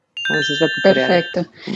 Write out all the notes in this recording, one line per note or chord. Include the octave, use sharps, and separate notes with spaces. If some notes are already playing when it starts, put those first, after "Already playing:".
F7
G6
A6
G7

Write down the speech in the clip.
Entonces, es lo que Perfecto.